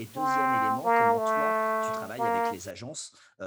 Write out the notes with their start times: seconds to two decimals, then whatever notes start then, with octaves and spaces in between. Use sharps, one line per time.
0.17 C4
0.84 A#3
1.18 A3
2.19 A#3